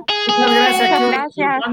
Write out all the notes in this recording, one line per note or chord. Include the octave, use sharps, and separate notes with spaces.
G#4
G#4
G#4
F#4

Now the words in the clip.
Muchas gracias. Aquí gracias.